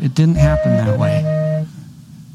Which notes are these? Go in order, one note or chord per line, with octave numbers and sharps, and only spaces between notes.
C2 D#5
F#3
G#2 C5
D#3 D#5
D#5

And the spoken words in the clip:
It didn't happen that way.